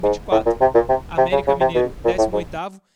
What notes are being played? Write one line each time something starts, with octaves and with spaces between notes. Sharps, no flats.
G#2
A2
A#2
C3
A#2
C3
C3
C#3
C#3
C3
B2
A#2
A2
G#2